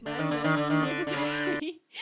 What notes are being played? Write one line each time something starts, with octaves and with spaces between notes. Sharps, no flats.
D3
D#3
D3
D#3
D3
D#3
D3
D3
C#3
D3